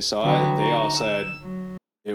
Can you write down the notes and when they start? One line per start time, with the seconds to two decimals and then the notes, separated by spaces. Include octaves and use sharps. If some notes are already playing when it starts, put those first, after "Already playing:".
0.22 D3 E3 F#3 G3 B3
0.56 D#4 F#4
0.96 E6
1.40 F#3